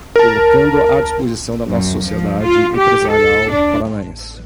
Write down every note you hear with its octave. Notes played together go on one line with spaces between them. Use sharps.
A#4 A5
F#2
F3
F4
G4
A4
D4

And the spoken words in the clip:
colocando à disposição da nossa sociedade empresarial paranaense.